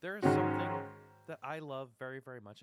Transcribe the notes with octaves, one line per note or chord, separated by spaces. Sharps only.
G#2 D#3 G#3 C#4 F#4